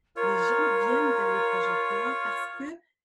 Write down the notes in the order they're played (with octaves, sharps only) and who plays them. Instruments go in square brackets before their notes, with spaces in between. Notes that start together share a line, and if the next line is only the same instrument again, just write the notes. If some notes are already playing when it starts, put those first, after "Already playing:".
[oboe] F4 [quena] A#4 [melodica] C#5